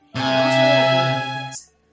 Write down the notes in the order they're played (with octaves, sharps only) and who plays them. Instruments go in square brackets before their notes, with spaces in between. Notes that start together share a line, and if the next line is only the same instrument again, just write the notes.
[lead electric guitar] C3 [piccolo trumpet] E5 [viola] G#5